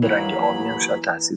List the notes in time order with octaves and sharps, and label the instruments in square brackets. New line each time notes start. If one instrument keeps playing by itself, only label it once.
[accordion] D#2 F#3 B5 [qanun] E3 A#3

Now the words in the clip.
به رنگ آبی هم شاید تاثیر